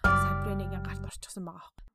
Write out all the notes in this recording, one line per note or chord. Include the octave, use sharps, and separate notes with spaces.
F#1 F#3 G3 D5 F6